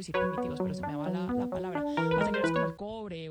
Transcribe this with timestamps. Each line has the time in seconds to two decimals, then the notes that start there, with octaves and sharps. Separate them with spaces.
0.14 F#3 B4 C#5
0.38 B3
0.60 F#3
0.83 D4
1.06 F#3
1.29 B3
1.52 F#3
1.75 D4
1.97 E3 A#4
2.11 B4
2.21 G#3 A#4
2.34 C5
2.44 E3 B4
2.56 C#5